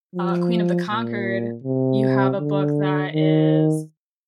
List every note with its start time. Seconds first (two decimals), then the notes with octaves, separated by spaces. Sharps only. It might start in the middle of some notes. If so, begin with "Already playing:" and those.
0.15 F3
0.90 A#2
1.64 C3
2.39 D3
3.14 D#3